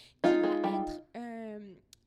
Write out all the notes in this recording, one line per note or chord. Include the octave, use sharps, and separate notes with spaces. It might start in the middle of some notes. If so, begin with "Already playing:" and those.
G#3 D#4 F4
G#3
G3